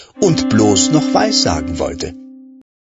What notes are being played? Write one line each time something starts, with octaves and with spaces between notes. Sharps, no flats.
C4 D4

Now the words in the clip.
und bloß noch weissagen wollte.